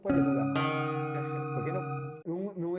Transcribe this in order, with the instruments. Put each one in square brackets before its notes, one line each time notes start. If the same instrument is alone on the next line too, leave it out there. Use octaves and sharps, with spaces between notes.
[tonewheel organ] C#3 F#5 D#6 [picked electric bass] C#4
[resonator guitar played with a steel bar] D#3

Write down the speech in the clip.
puedes jugar más. Porque no, un